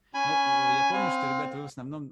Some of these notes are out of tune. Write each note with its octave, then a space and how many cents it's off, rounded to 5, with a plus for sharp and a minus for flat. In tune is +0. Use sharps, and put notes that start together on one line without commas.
C#4 +10 G#5 +0 B5 +15
C4 +0 F5 +30